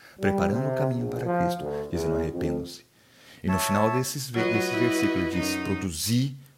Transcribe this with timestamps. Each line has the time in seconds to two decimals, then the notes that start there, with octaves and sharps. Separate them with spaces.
0.20 G3
0.51 C3
0.96 A#1
1.26 F3
1.59 D2
1.91 E2
2.32 F2
3.49 C#5 E5 A5
4.34 F#3 F4 F#4 B4 D#5
4.72 E4
5.34 F#2 D#4